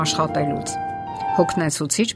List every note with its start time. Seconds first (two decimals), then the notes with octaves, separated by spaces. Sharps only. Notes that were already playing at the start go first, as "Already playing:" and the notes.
Already playing: G1 F2 D#3 A#3 G5
0.29 F5
0.68 G5
1.07 A#5
1.14 A5
1.21 G5
1.28 A5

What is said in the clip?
աշխատելուց, հոգնեցուցիչ